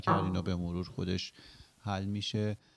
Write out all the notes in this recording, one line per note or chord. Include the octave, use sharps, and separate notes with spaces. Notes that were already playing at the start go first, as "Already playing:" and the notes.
D#3 E3 F#3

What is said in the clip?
کرد اینا به مرور خودش حل میشه.